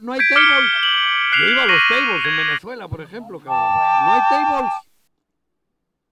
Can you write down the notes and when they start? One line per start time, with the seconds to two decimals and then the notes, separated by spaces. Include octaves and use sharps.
0.19 G6 G#6 B6 D7
0.36 D6 F6 B6 C#7 G7
0.83 F#7
1.32 F#6 C7 E7 F7
1.69 C#6 A#6 B6 D#7 F#7
2.25 G#6
3.48 G5 A5 D6